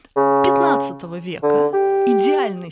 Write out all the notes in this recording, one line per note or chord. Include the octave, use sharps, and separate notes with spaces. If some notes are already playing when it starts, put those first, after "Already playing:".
C#3
D3
G4